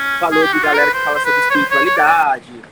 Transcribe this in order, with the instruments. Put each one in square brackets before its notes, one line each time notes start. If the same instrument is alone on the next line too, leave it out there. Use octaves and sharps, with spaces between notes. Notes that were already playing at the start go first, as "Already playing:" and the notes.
Already playing: [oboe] C#4
G#4
G4
F#4
F4
A#4
B4
C5
C5
B4
C#5
C5
C#5
C#5
D5
D5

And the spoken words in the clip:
falou de galera que fala sobre espiritualidade.